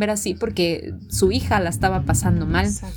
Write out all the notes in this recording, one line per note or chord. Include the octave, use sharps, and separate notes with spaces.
E3
G#2
F#2
F#2
G#2
A2
C3
C#3
A2
G#2
F#2
E2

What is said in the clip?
ver así, porque su hija la estaba pasando mal.